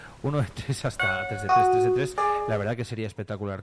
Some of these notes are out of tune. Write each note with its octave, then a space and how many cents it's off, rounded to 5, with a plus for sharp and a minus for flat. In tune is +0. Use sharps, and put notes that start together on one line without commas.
C#5 -5 F#5 -20
F#4 -5 D#6 +0
G#4 +0 D5 +20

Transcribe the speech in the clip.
1 de 3 hasta 3 de 3, 3 de 3, la verdad que sería espectacular.